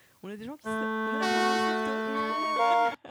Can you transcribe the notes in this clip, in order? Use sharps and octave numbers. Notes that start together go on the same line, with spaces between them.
A3
F#4
C#6
A#4 F5